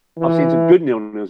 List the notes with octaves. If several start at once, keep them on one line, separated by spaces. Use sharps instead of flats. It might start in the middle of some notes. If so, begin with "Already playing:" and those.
E3